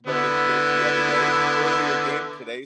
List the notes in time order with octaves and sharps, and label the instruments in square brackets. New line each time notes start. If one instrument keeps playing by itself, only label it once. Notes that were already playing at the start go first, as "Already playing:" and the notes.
[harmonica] D3 B3 E4